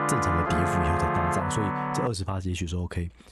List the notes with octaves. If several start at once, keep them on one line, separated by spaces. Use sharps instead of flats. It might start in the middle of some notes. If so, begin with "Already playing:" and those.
Already playing: D3 G#3 D4 F4 B4
D3 F3 A3 F4 G#4
D3 F#3 B3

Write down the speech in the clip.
正常的跌幅，以后再大涨，所以这二十趴也许是 OK。